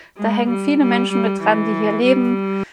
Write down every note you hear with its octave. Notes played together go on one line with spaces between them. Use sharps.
G#3
G3
G3
G3
E3
G3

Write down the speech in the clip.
da hängen viele Menschen mit dran, die hier leben,